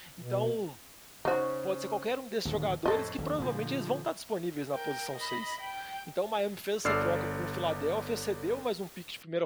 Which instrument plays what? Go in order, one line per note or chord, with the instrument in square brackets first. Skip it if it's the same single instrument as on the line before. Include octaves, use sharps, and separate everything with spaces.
[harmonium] B2
[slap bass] C#3 [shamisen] D#4 F#4 [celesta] C5 C#6
[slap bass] D1 D#2
[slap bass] F2 A2 [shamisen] A4 D#5
[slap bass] F1 D#2
A#2 D3 F3
[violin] A#4 G5
D#5 B5
G5
[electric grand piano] G1 D3 D5 E6 F6 C7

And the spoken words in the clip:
Então, pode ser qualquer um desses jogadores que provavelmente eles vão estar disponíveis na posição 6. Então o Miami fez essa troca com o Philadelphia, cedeu mais um pick de primeira